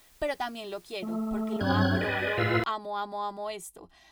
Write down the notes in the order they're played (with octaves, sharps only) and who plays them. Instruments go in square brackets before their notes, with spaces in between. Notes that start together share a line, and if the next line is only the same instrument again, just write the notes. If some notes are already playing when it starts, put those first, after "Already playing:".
[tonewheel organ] A3
G2 F#3 C4 F#6 G#6
B4 D5 D#5 G#5
A2 F4 B4 F5 E6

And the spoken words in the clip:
pero también lo quiero, porque lo amo, lo valoro, amo, amo, amo esto.